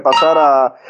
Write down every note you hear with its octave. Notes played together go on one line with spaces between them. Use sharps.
A#5 C#6 E6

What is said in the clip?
pasar a,